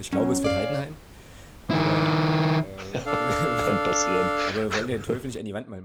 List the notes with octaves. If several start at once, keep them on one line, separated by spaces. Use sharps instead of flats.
F#3 C#4
G#4 D5 F5
D#3 E4
D4 A4 F5